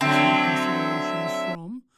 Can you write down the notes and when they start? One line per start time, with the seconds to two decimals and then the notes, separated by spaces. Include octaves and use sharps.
0.01 D3 F#3 C4 E5